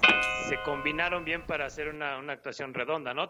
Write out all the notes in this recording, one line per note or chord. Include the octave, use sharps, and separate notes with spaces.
C5 D#5 F#5